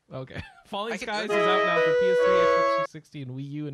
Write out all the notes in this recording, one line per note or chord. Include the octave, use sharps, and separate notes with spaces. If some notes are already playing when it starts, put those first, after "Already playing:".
E4 G#4 D#5
B4
E4 C#5